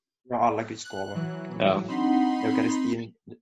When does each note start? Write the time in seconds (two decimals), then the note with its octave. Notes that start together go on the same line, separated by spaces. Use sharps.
0.84 F#6
1.14 E3 F#3
1.89 C4 D4 D#4 F#5 B5 C6
2.44 C4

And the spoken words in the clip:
ja, alla Guds gåvor. Ja. eukaristin,